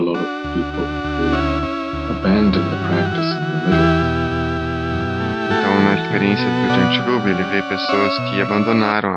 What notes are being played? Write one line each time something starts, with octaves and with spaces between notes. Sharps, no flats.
D4 F#4
D2
D4
D2
C#4 E4
C#4
D2
C#4
G2 E4
F#4
E3
G4
F#4
E3
E4
F#4
E3
E2 E4 G4
B2
E2
B2
F#2
A3
A3 F#4 A4
E3
B2
B3
B2 D5 F#5
G3
C#4
C#4
C#4 C#5 E5
B2
D4